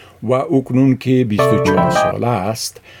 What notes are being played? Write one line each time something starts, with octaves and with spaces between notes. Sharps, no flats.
C3 A4 D5 E5 C#6
F#2 D4 A4 B5 G6
C#2 F3 C5 E5 G5 B5
D#5 G5 G#5 D6 D#6 G6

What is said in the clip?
و اکنون که 24 ساله است